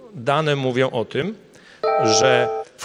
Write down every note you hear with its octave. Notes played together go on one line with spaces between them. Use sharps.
A4 D#5 E5 G5